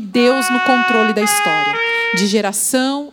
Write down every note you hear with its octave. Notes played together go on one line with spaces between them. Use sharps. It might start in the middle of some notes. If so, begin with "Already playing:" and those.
F#4
G#4
A#4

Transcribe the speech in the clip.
Deus no controle da história, de geração